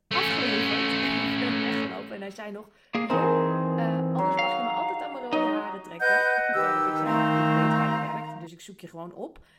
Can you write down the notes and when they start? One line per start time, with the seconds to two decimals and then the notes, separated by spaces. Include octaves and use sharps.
0.11 A3 C#4
2.95 A#3 G#4
3.10 D#3 E3 C4 G#4
4.18 F#3
4.39 F5
5.33 F#3 D#4 D#5
6.01 B4 D#5 F#5 G6
6.55 D#3 G4 B4 E6
7.05 A3 C4 F5 A#5